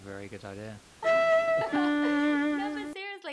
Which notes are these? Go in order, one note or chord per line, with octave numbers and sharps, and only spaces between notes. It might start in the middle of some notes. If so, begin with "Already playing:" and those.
E5
D4